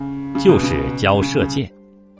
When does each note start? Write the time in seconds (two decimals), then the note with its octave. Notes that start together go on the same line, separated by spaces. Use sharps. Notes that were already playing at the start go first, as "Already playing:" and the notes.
Already playing: C#3
0.35 C#3
0.49 B2
0.63 C#3
1.21 C#3
1.42 C#3